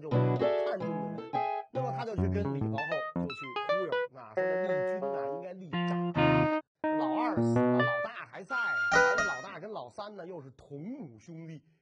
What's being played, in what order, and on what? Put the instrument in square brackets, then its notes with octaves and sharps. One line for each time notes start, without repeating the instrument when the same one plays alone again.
[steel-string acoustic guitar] B2 D3 F#3 D4 E4 F#4
F#4 G#4 A4 D5 E5
E3 G#3
A4
G#4 E5 G5 G#5
C3
[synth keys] F#2
C#3
A2
A5
D#5
F2
E6
C6
G#4
D5
B4
[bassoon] F#3
F#3
C#3
[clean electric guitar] F3 F4
[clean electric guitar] D#2 C3 F4 [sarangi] D#4
[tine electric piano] D#4
A#2
B2
D5
[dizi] F6
[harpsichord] B4 D#5 G5
D#5